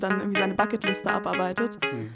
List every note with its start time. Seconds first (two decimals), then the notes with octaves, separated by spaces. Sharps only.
0.10 G#3
0.35 D#4 G#4 B4
0.59 G#3
0.84 D#4 G#4 B4
1.09 G#3
1.33 C#4 G#4
1.58 G#3
1.82 C#4 G#4